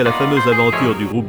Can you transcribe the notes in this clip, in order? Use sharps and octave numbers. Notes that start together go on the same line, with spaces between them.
A#3 B3 D#4 F4 D5
C5
G#4
F3 A3 D#4 A#4 C#5
F#3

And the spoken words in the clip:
à la fameuse aventure du groupe